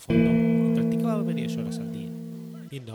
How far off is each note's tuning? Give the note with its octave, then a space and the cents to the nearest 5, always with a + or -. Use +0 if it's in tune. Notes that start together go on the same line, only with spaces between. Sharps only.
E3 +20 A#3 -35